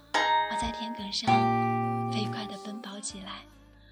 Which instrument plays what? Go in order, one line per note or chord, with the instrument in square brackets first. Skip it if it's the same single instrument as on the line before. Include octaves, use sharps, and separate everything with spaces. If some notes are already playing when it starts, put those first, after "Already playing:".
[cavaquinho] D#4 G#4 A#5
[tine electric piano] A#2 [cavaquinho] G4